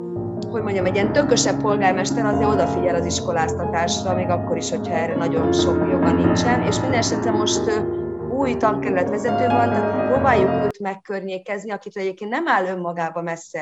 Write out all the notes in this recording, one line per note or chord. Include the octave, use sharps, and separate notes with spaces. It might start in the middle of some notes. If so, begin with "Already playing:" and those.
Already playing: F3 A#3
A#1
G#2
A#1
A#1
C#4
C#2 D#4
C#3
C#3
G#3
C#3
C#3
F1 F5
G#5
F1 F5
F1
F1
F1
F2
G#3 G#5
F5
G#2
D#5
A#1 D#5
G#5
A#1 F5
G#3
G#2
F5
A#3 D#5
C#5
C#3
G#4
F2
F4
F2 D#4
D#4
F2
C#4
F2 D#4
A#1 D#4
A#1
D#4
A#1
A#1 C#4
G#2 D#4
F4
G#3 D#4
D#2 G#4
F4
D#2 G#4
D#2
D#2
D#2
C#3
G#1 A#4
G#2 C#5
G#2 F5
F5
G#1 G#5
G#2
D#5
G#1
D#5
F1 C#5
D#5
F2
F5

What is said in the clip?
hogy mondjam, egy ilyen tökösebb polgármester azért odafigyel az iskoláztatásra, még akkor is, hogyha erre nagyon sok joga nincsen, és minden esetre most új tankerület vezető van, tehát mi próbáljuk őt megkörnyékezni, akit egyébként nem áll önmagába messze